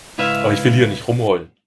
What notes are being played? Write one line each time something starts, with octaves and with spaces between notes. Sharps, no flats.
C#2 G#2 E4 B4 E5 F5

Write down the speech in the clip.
aber ich will hier nicht rumheulen.